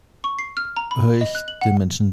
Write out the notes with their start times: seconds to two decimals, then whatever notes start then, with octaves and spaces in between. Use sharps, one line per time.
0.24 C#6
0.39 C7
0.57 F6
0.77 A#5
0.91 B5
1.21 D#5
1.35 F#6
1.48 F#7
1.61 F#5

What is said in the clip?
höre ich den Menschen